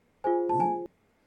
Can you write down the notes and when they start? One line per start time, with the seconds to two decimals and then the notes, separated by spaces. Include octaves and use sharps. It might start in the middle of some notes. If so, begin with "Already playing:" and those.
0.24 F4 G#4 C5 G#5
0.49 A5
0.60 G#5